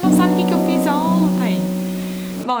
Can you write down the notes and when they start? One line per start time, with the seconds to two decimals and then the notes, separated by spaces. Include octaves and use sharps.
0.03 F#3 B3 D4 D#4
0.55 C4 E4 F#4 D#5
1.07 F#3 D#4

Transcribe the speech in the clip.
não sabe o que, que eu fiz ontem. Bom,